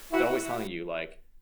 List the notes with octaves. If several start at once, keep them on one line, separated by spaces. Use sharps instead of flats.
E4 F#4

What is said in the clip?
they're always telling you like